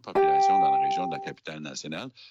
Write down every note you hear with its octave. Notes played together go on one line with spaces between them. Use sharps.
G4 G5